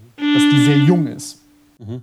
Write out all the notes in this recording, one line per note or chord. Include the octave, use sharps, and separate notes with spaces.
D4